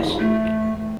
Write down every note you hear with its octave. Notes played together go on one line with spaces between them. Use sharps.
A3